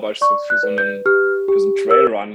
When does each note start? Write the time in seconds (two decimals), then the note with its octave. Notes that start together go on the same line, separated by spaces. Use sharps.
0.21 D5 C#6
0.50 F#6
0.63 B4
0.78 G6
1.06 G4 F6
1.48 G4
1.90 A#4 E6